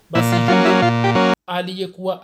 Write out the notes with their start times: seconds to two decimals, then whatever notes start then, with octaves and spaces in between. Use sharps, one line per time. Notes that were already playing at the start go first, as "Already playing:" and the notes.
0.15 A#2 E4
0.32 F4
0.48 F#3 A#3 C#4 F4
0.65 E4
0.82 A#2 F4
1.04 G4
1.15 F#3 A#3 C#4